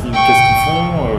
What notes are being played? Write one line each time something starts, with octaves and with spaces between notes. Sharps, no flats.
G5 C#6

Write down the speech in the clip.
qu'est-ce qu'ils font,